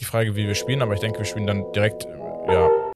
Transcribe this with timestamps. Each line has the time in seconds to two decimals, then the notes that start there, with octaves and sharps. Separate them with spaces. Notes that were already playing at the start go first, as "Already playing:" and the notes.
0.36 F2 B2 B4
2.17 E2 E3 G#3
2.48 C3 G4 A#4 A5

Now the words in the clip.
die Frage, wie wir spielen, aber ich denke, wir spielen dann direkt äh, ja